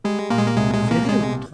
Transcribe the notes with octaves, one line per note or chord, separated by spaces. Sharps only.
G3 G#3
A#2 A#3
G#3
A#3
C2 G#3
G#3
C2
A#3
G3 G#3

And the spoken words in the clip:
on le verrait dans notre